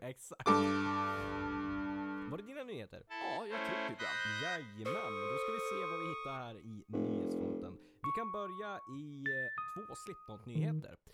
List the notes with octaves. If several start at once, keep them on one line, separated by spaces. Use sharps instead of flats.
G2 A4 D6
E4 A4 A5
A3 C#4 E4 C5
C5 D#5 B5 F#6 G6 A#6
A4 C5 C#6 D#6
F1
C#6
A6
D#6
D#3